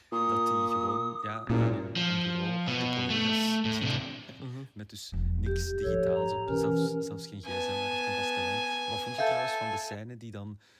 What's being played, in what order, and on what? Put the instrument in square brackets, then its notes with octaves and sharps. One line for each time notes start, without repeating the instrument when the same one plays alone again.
[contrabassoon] A#2 [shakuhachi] D#6
[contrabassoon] F#1 [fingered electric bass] A#2 [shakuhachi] A#4
[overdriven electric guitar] F3
B2 B3
A3
A2
C3 D4
[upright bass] E1 F3
[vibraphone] G4
[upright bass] A2 F3 [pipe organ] A4 C#5
[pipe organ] A#5
[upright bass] B2 [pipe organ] E3 C#4 A#4
[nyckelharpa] B3 A5 [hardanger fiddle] G#5
[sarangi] A4 [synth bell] E5 F5 G6